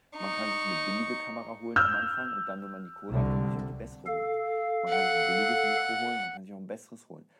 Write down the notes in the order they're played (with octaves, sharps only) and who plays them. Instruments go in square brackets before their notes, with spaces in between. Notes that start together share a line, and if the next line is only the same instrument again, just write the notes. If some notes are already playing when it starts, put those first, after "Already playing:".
[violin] D#4 C#6
[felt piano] E6 F6 G6
[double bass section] C2 D3
[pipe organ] A4 F5
[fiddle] F#5